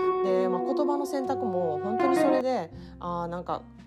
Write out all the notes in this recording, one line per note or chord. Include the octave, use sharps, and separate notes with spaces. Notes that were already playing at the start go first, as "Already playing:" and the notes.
Already playing: F#4
B3
F4
F#4
F4
D#4